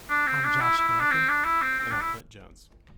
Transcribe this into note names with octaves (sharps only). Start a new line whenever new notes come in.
D4
C4
D4
E4
E4
E4
D4
C4
D4
E4
C4
C4
D4
E4